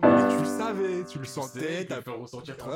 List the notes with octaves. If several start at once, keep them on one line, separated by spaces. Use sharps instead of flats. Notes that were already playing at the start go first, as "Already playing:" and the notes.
G2 B3 D4